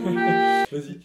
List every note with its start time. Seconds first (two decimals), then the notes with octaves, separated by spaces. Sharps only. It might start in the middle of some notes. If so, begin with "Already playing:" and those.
Already playing: A#3 F4
0.16 G4